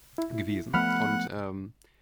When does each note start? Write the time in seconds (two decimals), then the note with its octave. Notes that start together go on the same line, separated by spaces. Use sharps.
0.18 E4
0.74 F3 A3 B3 F#5 B5 F6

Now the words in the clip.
gewesen und ähm,